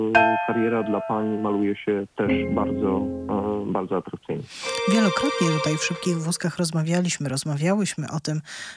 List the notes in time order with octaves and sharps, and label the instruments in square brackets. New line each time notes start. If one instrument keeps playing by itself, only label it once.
[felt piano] E5 F5 A5 G6 D#7
[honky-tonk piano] F1 G#3 C4 C7
[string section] A#4 C5 D6